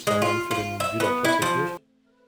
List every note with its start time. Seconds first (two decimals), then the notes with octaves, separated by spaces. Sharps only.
0.07 G#3
0.22 F4
0.51 F4
0.80 E5
1.00 B3
1.25 E4
1.42 F3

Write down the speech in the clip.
sammeln für den Vlog tatsächlich.